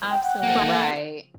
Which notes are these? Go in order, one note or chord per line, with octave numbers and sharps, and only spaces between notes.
G5
F#5
A#3 A4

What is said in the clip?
Absolutely. So right.